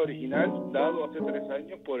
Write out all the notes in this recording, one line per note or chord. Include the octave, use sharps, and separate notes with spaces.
D#3
F3 F#3 B3 C#4 D4
C4 D#4 B4
G#3 A3 C#4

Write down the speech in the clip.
original dado hace tres años por